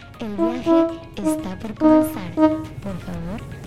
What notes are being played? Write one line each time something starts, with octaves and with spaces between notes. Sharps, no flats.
E4
E4
D#4
D#4
D#4